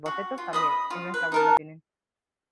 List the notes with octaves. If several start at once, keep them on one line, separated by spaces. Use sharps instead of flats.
F#4
F4
D#5 B5 D#6
F4
B4
D#4 A#4 A5